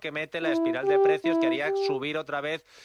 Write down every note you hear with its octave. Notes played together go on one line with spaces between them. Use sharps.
E4
G4
E4
G4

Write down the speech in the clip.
que mete la espiral de precios que haría subir otra vez